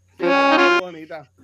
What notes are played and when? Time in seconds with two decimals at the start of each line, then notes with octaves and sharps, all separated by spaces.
0.22 F3 C#4
0.51 D#4
0.58 C#4 F4